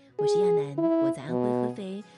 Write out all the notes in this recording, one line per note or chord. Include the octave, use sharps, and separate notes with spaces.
G#4
E4
B2